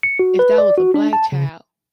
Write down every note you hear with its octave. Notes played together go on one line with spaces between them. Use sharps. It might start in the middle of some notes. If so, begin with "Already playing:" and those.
C#7
F#4
B4
D5
F#4
D4
A5
C#3